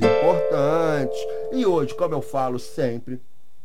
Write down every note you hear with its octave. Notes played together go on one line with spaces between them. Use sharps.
A4 C5 D5 E5 F5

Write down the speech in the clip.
importantes. E hoje, como eu falo sempre,